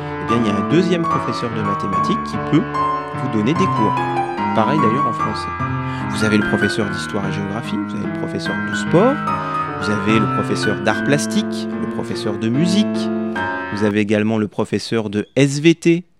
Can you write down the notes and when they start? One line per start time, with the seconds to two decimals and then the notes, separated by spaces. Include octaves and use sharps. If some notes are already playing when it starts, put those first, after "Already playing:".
Already playing: F2 D3
0.29 A2 D6
0.70 E3
1.04 C#6
1.10 F#2 D6
1.52 D#3
1.65 C#6
1.92 D2 C#6
2.33 D3
2.74 F#2 C6
3.14 D3
3.56 C3 C6
3.76 B5
3.97 F3 G#5
4.17 G5
4.37 G#2 A#5
4.58 B5
4.78 D#3 C#6
4.99 C#6
5.19 F2 D6
5.60 C3 D6
6.00 G#2
6.21 F6
6.41 F3 G6
6.61 F#6
6.82 D#2
7.23 D#3
7.64 G#2
8.04 E3
8.46 G#2 G6
8.73 F#6
8.87 D#3
9.00 E6
9.27 F#2 D#6
9.54 D#6
9.68 D3
9.82 F6
10.09 C3 E6
10.49 F3
10.63 F#6
10.90 A2 G6
11.32 F3
11.72 A#2
12.13 F3
12.54 A2
12.94 F3
13.35 F#2 G6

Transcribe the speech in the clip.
eh bien, il y a un deuxième professeur de mathématiques qui peut vous donner des cours. Pareil d'ailleurs en français. Vous avez le professeur d'histoire et géographie, vous avez le professeur de sport, vous avez le professeur d'art plastique, le professeur de musique, vous avez également le professeur de SVT,